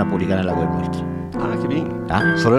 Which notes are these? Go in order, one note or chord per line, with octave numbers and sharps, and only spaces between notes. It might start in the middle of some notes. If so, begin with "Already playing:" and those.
Already playing: G2 E3 B3
F2 D3 G3
A2 F3 B3
G2 E3 G3 G6